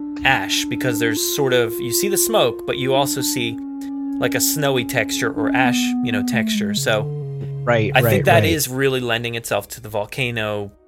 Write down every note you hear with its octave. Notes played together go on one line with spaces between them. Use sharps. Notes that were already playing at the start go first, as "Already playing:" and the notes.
Already playing: D4
F4
D4
D4
C#4
D4
C#4
B3
B3
A3
G#3
C#3
D3
C#3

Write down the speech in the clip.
ash because there's sort of you see the smoke, but you also see like a snowy texture or ash, you know, texture. So right. I right, think that right. is really lending itself to the volcano